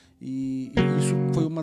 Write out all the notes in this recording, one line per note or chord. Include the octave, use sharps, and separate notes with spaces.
C#3 F#3 A#3